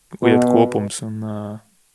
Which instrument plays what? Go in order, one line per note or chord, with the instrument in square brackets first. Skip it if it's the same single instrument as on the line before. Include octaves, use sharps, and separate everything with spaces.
[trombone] B2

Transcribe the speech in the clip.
lietu kopums, un uh,